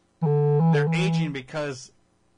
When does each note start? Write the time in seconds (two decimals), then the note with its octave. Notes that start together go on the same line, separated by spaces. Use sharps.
0.22 E3
0.26 D3
0.60 E3
0.74 D3
0.87 E3